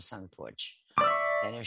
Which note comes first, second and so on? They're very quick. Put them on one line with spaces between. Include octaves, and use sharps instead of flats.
D6 D5 E6 E5 C#6